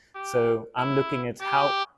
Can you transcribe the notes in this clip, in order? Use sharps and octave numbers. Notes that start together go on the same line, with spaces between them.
G4
E4
G4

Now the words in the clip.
So I'm looking at how